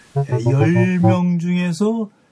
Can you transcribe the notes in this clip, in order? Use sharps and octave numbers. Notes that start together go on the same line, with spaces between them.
C#3
B2
A#2
A2
A#2
A2